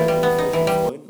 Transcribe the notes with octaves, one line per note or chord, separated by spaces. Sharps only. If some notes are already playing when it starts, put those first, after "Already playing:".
Already playing: E3 A3 F4
G3
B3
D#4
E3
G3